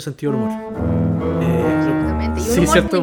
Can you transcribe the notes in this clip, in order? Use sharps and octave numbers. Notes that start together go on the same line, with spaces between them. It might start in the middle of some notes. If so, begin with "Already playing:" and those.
A3
E2 G#2
F2 E3
D#3
D#2
C#2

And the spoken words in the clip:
sentido del humor. Eh, Absolutamente. Y un humor